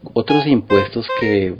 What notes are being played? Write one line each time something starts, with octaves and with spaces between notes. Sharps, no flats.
G#5
C5
C5
A#4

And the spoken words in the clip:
otros impuestos que